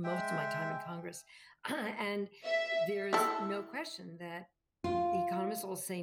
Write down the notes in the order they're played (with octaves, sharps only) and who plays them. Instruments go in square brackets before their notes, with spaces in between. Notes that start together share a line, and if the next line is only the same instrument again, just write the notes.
[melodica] G#3 E5 G5
[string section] E5
[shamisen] E4 A4
[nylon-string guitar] F4